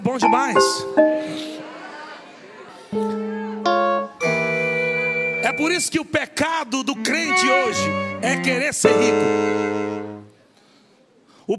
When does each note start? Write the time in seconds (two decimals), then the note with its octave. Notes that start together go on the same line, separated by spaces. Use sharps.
0.22 E4 G#5 A5
0.55 G4 C5
0.97 D#4 D#5
2.93 G#3 A4
3.66 F4 C#5
4.21 D#2 E3 B4 D6 D7
6.94 A3
7.26 F#4 F#5
7.72 G2 C#5
8.22 F3 C4
8.85 G#2 A4 D5